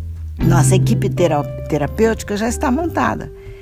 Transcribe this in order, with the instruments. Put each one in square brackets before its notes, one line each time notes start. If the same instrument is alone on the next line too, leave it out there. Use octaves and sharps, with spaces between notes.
[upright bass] C3 D#3